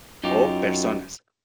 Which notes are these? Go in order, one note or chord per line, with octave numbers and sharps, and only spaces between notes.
F#2 D#4 F4 G4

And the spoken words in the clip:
o personas,